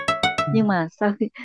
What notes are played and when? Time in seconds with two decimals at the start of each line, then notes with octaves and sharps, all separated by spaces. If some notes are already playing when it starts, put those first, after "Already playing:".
Already playing: C#5
0.08 E5
0.23 F#5
0.38 E5